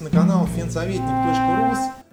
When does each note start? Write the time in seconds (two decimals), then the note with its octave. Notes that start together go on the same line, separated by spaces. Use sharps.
0.13 F3 G#3
0.46 A#1
0.94 C4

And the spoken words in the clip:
на канал финсоветник.рус,